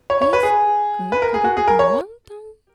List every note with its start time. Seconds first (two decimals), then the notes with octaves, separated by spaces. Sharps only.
0.10 C#5
0.22 C#5
0.33 B4
0.43 G#4
1.12 B4
1.22 A#4
1.34 G#4
1.44 F#4
1.57 G#4
1.68 A#4
1.79 C#5